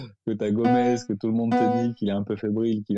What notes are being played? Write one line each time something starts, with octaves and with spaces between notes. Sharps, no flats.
B3
B3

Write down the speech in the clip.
que t'as Gomez, que tout le monde te dit qu'il est un peu fébrile, qu'il